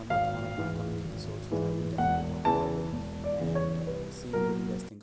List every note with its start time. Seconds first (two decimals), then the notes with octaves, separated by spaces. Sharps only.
0.10 G#1 F5
0.58 G#2 E3 G#3
1.05 G#1
1.51 G#2 E3 G#3
1.98 E1 F#5
2.45 E2 C#3 E3 A5
2.92 E1
3.24 D5
3.40 E2 C#3 E3
3.55 C#5
3.86 C2 B4
4.33 B2 F#3 A#3 A#4